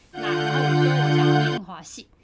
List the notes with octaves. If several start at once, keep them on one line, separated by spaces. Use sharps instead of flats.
D3 F4 F#5 G6